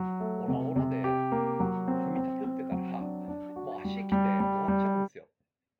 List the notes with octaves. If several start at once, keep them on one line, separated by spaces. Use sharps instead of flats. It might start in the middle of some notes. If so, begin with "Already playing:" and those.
Already playing: F#3
A3
C3
C3
G4
A#3
F#3
C4
C4
C4
F#3
D4
D4
F#4
G3
G3
G3
G3